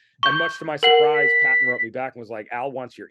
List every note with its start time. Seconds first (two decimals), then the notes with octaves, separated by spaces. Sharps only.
0.23 C#6 G6
0.83 A#4 F#5 F#7
1.14 B6